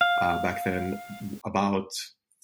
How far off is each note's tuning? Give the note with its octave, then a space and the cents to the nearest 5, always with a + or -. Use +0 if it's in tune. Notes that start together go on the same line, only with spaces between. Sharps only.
F5 +10